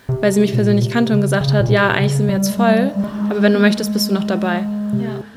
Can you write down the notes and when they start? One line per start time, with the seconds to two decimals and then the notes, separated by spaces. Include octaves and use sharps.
0.09 C3
0.53 A#2
0.82 C3
1.11 C#3
1.41 C#3
1.61 A#2
1.70 C3
1.99 C#3
2.29 G3
2.50 G#3
2.57 G3
2.87 G#3
2.95 G3
3.04 G#3
4.93 C3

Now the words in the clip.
weil sie mich persönlich kannte und gesagt hat, ja, eigentlich sind wir jetzt voll, aber wenn du möchtest, bist du noch dabei. Ja,